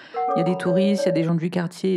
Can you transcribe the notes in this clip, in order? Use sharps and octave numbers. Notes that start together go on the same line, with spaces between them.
A#4 F#5
C#4 A4 C#5 D6
A#5 B5
C#5 E5
D#4 C#5 D5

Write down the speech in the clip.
y a des touristes, il y a des gens du quartier.